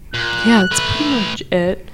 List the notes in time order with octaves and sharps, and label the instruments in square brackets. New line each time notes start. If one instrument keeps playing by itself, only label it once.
[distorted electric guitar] A#2 [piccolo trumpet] F#6
[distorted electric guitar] A3 B4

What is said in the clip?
yeah, that's pretty much it.